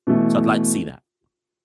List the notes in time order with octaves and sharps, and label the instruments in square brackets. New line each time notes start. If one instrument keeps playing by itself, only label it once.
[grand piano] B2 E3 A3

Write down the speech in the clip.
So I'd like to see that.